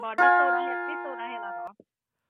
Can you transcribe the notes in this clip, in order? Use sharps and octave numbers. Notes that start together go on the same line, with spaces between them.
F4 A#4 G#5